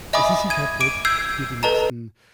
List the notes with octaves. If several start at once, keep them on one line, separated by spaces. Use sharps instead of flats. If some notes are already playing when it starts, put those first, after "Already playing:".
D#5 E5 G#5 B5 D6 D#6
G#6 D#7
D6 D7 D#7
E6 G6 G#6 C7
A4 B4 D#5 A5 A#5